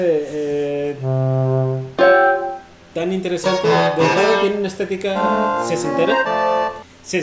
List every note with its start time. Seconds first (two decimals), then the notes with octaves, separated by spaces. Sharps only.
0.96 C3
1.99 F4 G4 C#5 F#5 G5 E6 G6
3.44 A#4 C#5
3.63 E2 B2 E3
3.99 G#2 C3 E3
4.15 G3 A#3 A4
5.15 G#3 A3 D4 C5 F5
5.52 A#2
5.83 C#4
6.08 C5 A#5
6.25 F3 A3 D5 A5